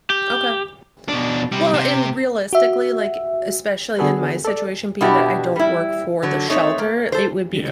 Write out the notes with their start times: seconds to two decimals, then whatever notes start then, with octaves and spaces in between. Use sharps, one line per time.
0.10 G4
1.09 B2 D4
1.52 C3 G3
1.74 C3
2.53 F#4 E5
3.99 D3 B3 F#4 G#4 A4 B4
4.45 A4 D5
5.01 B2 D4 E4 F#4 G4
5.56 G3 E4
6.23 D3 F#3
6.50 A3 C4 D#4 C#5
6.78 A#3
7.12 A4 C5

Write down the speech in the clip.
Okay. Well, and realistically, like especially in my situation, being that I don't work for the shelter, it would be Yeah.